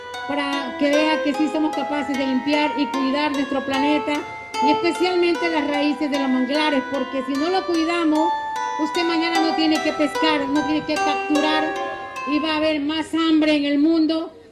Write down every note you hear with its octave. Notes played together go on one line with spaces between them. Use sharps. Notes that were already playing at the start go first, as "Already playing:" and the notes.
Already playing: B4
F#5
E4
C5
G#4
E5
D#4
A#4
F4
C#5
A4
F5
A4
F5
B4
G5
E4
B4
F4
D5
D5
A5
B4
F#5
G4
E5
B4
G5
G4
C#5
F4
C5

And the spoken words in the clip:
para que vea que sí somos capaces de limpiar y cuidar nuestro planeta y especialmente las raíces de los manglares, porque si no lo cuidamos, usted mañana no tiene que pescar, no tiene que capturar y va a haber más hambre en el mundo